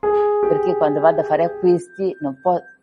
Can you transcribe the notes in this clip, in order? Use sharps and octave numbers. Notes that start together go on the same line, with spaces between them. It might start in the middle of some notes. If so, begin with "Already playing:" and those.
G#4
G4